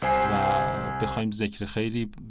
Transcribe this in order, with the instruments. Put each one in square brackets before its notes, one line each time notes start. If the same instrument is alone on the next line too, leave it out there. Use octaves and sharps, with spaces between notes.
[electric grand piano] C2 C5 G#5 C7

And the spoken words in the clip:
و بخوایم ذکر خیلی